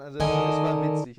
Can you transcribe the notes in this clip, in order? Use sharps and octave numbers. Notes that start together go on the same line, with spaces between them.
D3 D#3 A#4 D#5 G#5